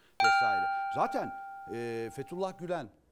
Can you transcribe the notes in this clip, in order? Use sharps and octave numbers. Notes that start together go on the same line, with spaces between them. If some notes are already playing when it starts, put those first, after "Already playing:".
G5 F6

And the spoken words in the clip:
vesaire. Zaten e, Fethullah Gülen